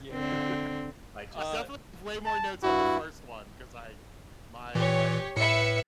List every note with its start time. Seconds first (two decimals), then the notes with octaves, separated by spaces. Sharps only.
0.12 D3 C4
2.26 A5
2.63 G2 E4 F#4
4.75 A#2 E3 G4 C#5
5.37 A2 B4 E5 C#7